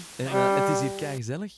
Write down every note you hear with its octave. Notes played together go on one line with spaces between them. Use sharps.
G3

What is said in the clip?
En eh, het is hier kei gezellig.